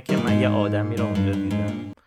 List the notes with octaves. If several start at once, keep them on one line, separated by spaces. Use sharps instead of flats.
D#3 G3
A#2
G#2
G#2
G2
G2
G#2
A#2